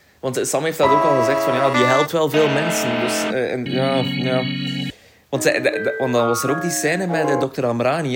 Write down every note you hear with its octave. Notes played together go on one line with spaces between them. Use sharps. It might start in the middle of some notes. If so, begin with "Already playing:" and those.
C#3 E4 E5 B5
D4
A3 D#4
C#3 F#3 B3 C#4
D#4 F#4 D#5
A4 G6 B6
C#6 D#6 F6
D#4 C#5 F5 G#6
D#4 A#4 B4 C#5 F5 G#5
D4 F#4 G4 C5 G#5 C6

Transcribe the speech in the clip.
Want Sam heeft dat ook al gezegd, van ja, die helpt wel veel mensen. Dus uh, en, ja, ja... Want, want dan was er ook die scène met uh, dokter Amrani.